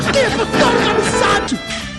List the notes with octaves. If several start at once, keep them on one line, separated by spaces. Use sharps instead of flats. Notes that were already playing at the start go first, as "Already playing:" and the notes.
Already playing: C#2 B2 G3 C4 D#4
A4
C#2 B2 G3 C4 D#4 A4
G#4 A#4
A4
A4 B4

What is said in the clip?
está organizado.